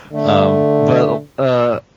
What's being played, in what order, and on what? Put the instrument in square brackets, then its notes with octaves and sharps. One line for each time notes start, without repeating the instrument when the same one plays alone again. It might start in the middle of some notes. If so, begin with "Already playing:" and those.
[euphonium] D3 [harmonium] A3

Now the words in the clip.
Um, but uh,